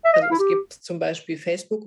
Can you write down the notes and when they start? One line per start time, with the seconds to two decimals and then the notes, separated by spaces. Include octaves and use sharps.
0.04 E5
0.13 D#5
0.22 F5
0.31 E4
0.39 G4